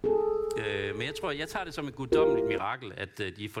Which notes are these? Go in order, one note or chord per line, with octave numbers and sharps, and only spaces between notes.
G#4 A4
E4 F4 G4 A#4